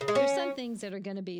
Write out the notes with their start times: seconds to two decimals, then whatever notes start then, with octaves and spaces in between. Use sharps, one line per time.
0.01 C#3
0.08 G#3
0.15 C#4